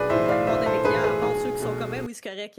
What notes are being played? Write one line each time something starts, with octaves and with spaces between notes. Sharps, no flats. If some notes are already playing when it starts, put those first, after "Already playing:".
Already playing: B1 G#4 B4 D5
A2 E3 C5 E5
D5 F5
B1 C5 E5
A4 C5
A2 E3 G#4 B4
G#4 B4
B1 G#4
B2 A3